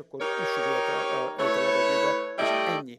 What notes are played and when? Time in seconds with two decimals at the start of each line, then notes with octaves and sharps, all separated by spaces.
0.20 D#4 G4 A#4 C#5
1.39 A3 E4 B4 C#5
2.38 G3 A3 E4 D5 D#5 G5